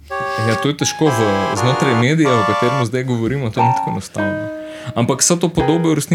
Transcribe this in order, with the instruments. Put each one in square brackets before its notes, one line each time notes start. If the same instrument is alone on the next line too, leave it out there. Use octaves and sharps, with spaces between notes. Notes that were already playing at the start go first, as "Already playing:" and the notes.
[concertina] G4 C#5
G#5
E4 G4 C5 G#5 B5 C6
D4 F4 F#4 G#4 A#4 F6
D5 F5 A5 B5 C#6 D6
[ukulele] C#4 G5 A5 A#5
D#4 B5
G#4 A#4 B4 G5